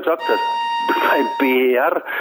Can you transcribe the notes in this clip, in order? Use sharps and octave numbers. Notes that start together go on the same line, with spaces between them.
A#5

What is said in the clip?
gesagt hast, beim BER,